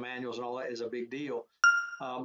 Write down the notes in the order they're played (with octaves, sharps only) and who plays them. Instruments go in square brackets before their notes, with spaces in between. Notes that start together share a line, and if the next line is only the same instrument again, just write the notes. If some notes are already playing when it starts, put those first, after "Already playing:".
[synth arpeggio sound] F6